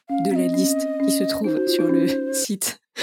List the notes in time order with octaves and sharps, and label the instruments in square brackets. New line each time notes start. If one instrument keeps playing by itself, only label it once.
[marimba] C#4 [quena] F5
[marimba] C4 [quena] F5
[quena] D#5
[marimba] C#4
C#4
[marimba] D#4 [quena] C5
[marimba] F#4
F4
D#4
C#4